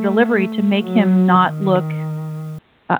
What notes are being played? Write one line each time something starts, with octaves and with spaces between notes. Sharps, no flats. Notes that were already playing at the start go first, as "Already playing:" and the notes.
Already playing: A3
F#3
D#3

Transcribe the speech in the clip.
delivery to make him not look uh,